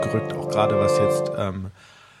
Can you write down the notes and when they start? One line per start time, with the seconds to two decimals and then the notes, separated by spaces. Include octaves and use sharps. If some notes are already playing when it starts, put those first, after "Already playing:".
Already playing: G2 D3 F3 C#5 D#5
0.48 C5 D5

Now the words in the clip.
gerückt, auch gerade was jetzt ähm,